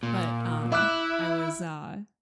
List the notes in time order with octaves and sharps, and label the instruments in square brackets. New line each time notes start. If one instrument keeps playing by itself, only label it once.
[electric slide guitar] A#2
[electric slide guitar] E4 [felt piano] E5 D6 F#6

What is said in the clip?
But um, I was uh